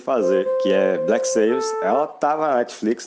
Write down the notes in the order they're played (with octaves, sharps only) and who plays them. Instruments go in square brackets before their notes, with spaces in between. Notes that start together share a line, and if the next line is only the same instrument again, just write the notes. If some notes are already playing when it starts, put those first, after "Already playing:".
[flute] C5
C5
C5
A4